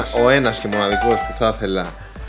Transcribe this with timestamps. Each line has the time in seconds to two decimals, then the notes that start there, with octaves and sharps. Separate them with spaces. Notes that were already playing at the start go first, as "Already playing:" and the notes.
Already playing: E5
0.17 D4
0.44 G4
0.72 D4 E5
0.92 F#5
1.01 G4
1.11 E5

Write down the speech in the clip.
ένα, ο ένας και μοναδικός που θα ήθελα.